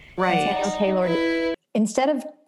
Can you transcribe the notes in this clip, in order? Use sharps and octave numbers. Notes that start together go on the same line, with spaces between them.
D5 F#5
D#4
E4 B4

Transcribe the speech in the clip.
right? saying, "Okay, Lord," instead of